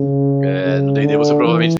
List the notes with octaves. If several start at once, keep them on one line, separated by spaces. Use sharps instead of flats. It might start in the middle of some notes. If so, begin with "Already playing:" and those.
Already playing: C#3
C#3
D3
E3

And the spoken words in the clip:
É, no DD você provavelmente Sim.